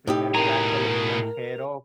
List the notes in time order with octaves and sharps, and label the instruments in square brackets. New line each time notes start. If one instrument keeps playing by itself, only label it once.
[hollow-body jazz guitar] A2 D#4 G4
[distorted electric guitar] B2 G#4 [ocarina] A#4 [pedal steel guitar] A#5